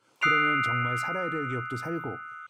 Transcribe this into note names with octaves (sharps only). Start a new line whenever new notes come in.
D#6 E6 F#6 C7 D7 F7